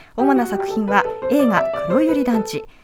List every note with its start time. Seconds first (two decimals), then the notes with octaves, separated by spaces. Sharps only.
0.20 G4
0.36 F#4
0.53 G4
0.70 A4
0.88 B4
1.05 A4
1.22 C5
1.39 D5
1.56 E5
1.73 D5
1.90 C5
2.08 B4
2.33 A4